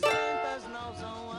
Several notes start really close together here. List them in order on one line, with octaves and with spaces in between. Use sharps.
D5 A4 G5 F5